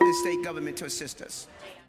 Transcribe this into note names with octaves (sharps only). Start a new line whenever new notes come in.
F4